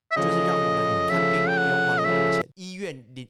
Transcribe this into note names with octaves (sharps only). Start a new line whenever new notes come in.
E5
C#3 F3 A3 D#5
C#3 F3 A3 E5
G5
F#5
D#5
C#3 F3 A3 E5